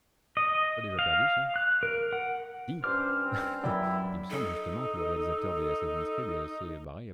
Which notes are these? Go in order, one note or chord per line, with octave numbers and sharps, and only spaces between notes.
D#5
F5
F#6
A#4
F#5
G2 C#4 C5 D6 F6
C4
F#2 E4 D5 G5
D#4 A4